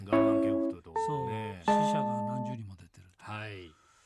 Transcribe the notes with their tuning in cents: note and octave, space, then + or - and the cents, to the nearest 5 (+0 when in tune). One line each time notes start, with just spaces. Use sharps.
C#4 -35 E4 +0 C#5 +0
A4 +0 A5 +40
G#3 +0 D#5 -40 A5 +0